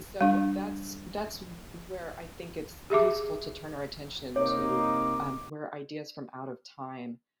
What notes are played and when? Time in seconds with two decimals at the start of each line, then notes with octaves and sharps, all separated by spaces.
0.21 G3 D4
2.90 G4 G#4 E5 D6
4.36 C3 A#3 D#4 C#5 D6